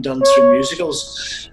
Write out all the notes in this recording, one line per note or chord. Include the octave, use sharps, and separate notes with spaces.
C#5